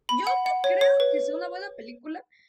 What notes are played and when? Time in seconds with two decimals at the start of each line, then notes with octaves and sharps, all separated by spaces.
0.09 B5
0.27 F#5
0.46 F#5
0.64 C#5
0.81 C#5
1.00 B4